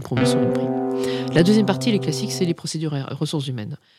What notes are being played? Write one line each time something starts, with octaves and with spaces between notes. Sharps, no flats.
C3 B3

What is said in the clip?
promotion ou une prime. La deuxième partie, les classiques, c'est les procédures et ressources humaines.